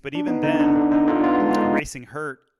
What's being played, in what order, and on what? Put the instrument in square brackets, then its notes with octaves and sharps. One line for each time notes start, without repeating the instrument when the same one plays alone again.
[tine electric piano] D4
B3 D#4
D3 D#4
D3 D4
D3
D3 D#4
D3 F4
B3 F4
G#3 D4
F4
D3 D#4